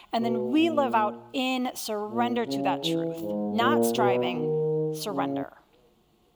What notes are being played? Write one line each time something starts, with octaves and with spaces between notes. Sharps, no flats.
B2
A#2
A#2
C#3
E3
G#2
A#2
B2
D#3
C#3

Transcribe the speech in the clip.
and then we live out in surrender to that truth. Not striving, surrender.